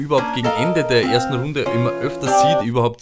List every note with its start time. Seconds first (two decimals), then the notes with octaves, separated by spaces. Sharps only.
0.18 A#3 C#4 D4
0.44 A4 A#4 D#5 F5
1.03 C4 F5
1.66 E3 C#4 F4
2.26 C4 D4 G4 D5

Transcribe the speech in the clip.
überhaupt gegen Ende der ersten Runde immer öfter sieht, überhaupt